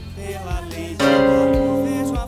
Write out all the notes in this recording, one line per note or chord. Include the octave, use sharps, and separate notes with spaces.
C#3 G3 C5